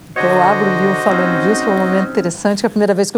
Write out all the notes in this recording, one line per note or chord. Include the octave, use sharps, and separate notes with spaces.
D3 F#4 C5 C#5 D#5
C4 C#4 D#4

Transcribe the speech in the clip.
eu abro o livro falando disso, foi um momento interessante, que a primeira vez que